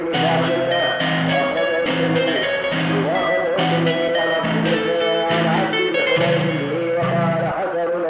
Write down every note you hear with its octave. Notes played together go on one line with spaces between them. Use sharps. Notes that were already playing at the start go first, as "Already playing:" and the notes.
C3 E3 C4 D#4 F#5
E5
D#5
E3 C4 D#4 D#5
C#5
C#5
E3 C4 D#4 C5
C5
E5
D#5
C#5
C#5
E3 C4 D#4 D#5
E5
E3 C4 D#4 F#5
E5
D#5
E3 A3 D#4
C5
A4
A4
E3 A3 D#4 F#4
E4
A4
C#5
C5
C3 D#3 F#3 C#5
C3 D#3 F#3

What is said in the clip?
بن سعد الله. وأخرجه الترمذي. وأخرجه الترمذي عن عبد بن عن عبد بن حميد به وقال حسن